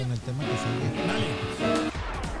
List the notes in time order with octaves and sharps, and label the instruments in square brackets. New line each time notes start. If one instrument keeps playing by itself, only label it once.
[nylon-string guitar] F2
[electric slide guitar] A3 C#4 [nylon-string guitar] E4 F#4
[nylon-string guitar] A#2 D#3 G#3
[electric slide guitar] F#3 A3 A4 [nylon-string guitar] G#3 D4 F#4
[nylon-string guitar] D3 A#3 E5 [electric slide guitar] G#3 D#4